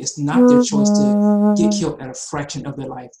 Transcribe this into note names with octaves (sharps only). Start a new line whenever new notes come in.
B3
G#3